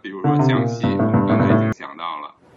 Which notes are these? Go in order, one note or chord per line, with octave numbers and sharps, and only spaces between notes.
D3
C3
A#2
G2
A2
G2
A2
G2
A2